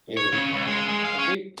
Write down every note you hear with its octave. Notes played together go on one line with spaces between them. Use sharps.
C#5
C#3
C#2
G#3
G#3
F5
C#4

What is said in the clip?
ok,